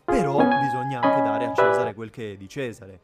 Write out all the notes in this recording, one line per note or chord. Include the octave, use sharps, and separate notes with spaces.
F4 G#4
B3 C#4 G#5
G#5
C#4 D#5 G#5 B5
G4 B4 D5 E5 G#5